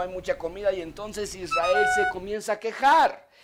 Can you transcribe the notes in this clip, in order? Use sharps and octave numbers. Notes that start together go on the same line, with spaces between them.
E6
D#6
F#5